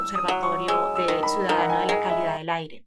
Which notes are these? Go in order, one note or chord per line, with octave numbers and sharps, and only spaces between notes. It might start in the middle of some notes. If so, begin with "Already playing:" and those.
Already playing: E6
D#6
F#3
C#6
G#3 E6
E6
D#3
B5
D#3 A#5
F#5
G#5
G#3 G#5
E5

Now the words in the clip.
Observatorio de Ciudadano de la Calidad del Aire.